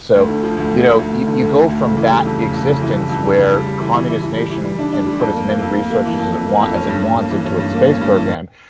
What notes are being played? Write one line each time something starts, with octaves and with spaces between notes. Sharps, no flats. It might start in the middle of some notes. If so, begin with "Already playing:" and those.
D2
D3
F3
D2
D2
D2
D2
D2
D3
D2
D3
D2
C#3
E3
G3
F2
C#3
F2
C#3
E3
G3
F2
G3
C#3
G3
G3
E3
E3
E3
E3
G3
E3
G3
D4
D4
G3
F2
A#3
A#3
F2
A#3
A#3
E3
F2
F2
A#3
F2
C#4
G2
G2
A#3
E3
C#4
G2
A#3
C#4
G2
E3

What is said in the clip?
So, you know, you, you go from that existence where communist nation can put as many resources as it want as it wants into its space program